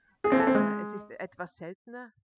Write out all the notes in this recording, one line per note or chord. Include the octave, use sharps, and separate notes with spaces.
G#4
C4
A4
C4
G#3